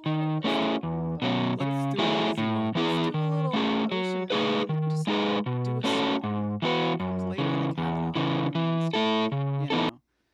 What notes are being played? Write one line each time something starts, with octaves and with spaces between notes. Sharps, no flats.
D#3
A3 C#4 E4 G#4
E2
B2 F#3 C#4
C#3
F#3 A3 E4 G#4
A2
E3 B3 E4 G#4
D#3
A3 C#4 G#4
F#3
A3 D#4 G#4 B4
D#3
G#3 D#4 G#4 B4
B2
A3 C#4 F#4 A4
G#2
E3 B3 F#4 B4
F#2
C#3 E3
E2
C#3 E3
E3
A3 E4 A4
C#3
E3 B3 D#4 A4